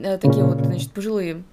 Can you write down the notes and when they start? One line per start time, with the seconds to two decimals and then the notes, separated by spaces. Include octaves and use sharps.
0.25 C#3
0.27 A#2
0.30 C#4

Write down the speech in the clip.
э, такие вот, значит, пожилые